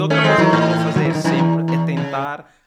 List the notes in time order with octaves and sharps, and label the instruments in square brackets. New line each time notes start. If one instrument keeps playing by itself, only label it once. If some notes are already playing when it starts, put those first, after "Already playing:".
Already playing: [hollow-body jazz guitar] D#3
[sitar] A3 C#4
G#3 C4
[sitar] D#3 F#3 [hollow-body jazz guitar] E3
[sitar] A2
[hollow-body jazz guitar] D#3 F#3
E3
[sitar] F#2 [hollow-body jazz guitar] D#3
[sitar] F#2 [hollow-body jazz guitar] E3
[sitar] E2
E2
C#3